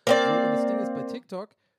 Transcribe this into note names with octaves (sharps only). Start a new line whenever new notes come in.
A#3 C4 D5